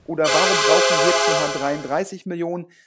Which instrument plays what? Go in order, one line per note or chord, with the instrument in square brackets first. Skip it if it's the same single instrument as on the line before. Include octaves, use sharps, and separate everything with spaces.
[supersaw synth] G#4 C5 E5 C6 D6 F#6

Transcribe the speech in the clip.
Oder warum brauchen sie jetzt nochmal 33 Millionen?